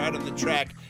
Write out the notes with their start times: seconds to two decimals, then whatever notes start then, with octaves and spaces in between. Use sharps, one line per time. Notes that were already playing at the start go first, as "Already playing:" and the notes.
Already playing: C#3 F3 A#3 D4
0.42 A#2 F3 A3 D4